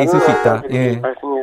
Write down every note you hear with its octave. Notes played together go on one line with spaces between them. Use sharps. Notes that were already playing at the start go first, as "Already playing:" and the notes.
F#4 G#4 A#4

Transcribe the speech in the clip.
있을 수 있다. 예.